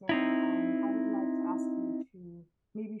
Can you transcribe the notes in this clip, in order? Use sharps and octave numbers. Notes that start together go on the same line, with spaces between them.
C4 D#4 E4